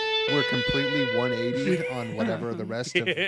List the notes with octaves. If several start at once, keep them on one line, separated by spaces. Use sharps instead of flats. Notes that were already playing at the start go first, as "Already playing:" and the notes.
Already playing: A4
B4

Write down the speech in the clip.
we're completely 180 on whatever the rest of